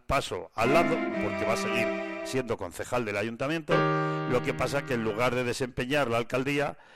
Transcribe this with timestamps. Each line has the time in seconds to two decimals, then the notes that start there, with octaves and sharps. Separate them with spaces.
0.62 G#3 A3 C4 E4 F4
1.11 G3 E4 G4 D#5 E5
3.71 D#3 G4 C#5